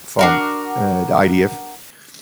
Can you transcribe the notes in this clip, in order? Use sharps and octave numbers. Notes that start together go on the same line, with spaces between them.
D4 F#4 A#4